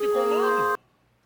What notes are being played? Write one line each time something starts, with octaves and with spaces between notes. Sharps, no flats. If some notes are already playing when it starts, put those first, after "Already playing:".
Already playing: G#4
A#3
C5